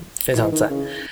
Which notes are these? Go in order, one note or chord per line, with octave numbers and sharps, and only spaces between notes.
E3
D#3
C#3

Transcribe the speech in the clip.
非常赞。